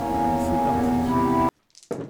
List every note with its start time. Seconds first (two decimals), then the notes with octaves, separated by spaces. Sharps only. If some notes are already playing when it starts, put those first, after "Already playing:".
Already playing: F1 E2 E3 A#3 C#4
0.14 E2
0.45 F1
0.75 E2
1.04 C3 E4 G4